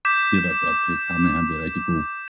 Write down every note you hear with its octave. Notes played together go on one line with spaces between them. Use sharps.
D6 G6 B6 E7